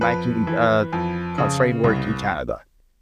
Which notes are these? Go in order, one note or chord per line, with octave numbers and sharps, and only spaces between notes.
F2 B4
E3
F2
C#3
C2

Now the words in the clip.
banking uh, framework in Canada.